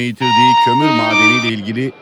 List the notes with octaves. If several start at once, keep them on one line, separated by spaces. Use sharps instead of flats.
A#5
D#4
D6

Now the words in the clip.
yitirdiği kömür madeniyle ilgili